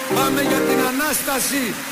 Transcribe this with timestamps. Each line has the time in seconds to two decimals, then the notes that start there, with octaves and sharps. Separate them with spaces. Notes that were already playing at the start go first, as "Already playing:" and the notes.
Already playing: C5
0.10 C3 D#3 G3
0.45 C3 D#3 G3 C5
0.57 A#4
0.69 G4